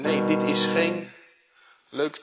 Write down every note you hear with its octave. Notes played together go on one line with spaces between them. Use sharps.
B2 D#3 G3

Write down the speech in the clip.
nee, dit is geen leuke